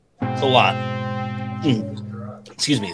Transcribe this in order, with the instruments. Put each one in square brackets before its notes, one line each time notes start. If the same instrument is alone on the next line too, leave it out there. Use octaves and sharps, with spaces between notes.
[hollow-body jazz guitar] G#2 B2 G#3 [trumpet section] C4